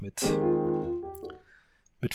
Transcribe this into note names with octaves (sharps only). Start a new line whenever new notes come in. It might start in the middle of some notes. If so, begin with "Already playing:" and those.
D#3 G#3 C4 G4
F4
F4
F4
G4
F#4